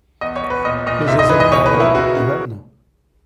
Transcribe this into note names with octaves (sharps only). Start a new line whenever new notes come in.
E2 D#5
C#5
E2
B4
A#2 D#5
A#2 D#5
G#2 E5
D#5
E3 B4
D#5
B2 C#5
B4
A#3
E4
C#3 F#4
C#3